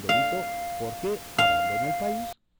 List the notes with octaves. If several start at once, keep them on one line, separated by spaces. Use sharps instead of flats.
F5
F5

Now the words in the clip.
delito, ¿por qué abandona el país?